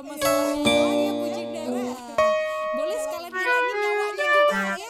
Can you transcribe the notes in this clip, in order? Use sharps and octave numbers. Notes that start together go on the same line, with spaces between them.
D4 C#5 E5
A#2 D6
B3
D#5 C#6
F#4
B4
G#4
D5
G3